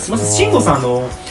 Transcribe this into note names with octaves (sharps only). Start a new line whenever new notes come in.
G#2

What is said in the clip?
すみません慎吾さんあの